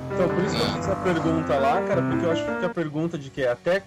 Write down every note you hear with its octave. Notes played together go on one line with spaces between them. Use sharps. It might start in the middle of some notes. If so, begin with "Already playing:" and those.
Already playing: F1
G3
D3
E2
G1
G1
D3
F2
F2
A#3
G3
C3
A2
D4
A#3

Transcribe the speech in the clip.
Então, por isso que eu Ah. fiz a pergunta lá, cara, porque eu acho que a pergunta de que é até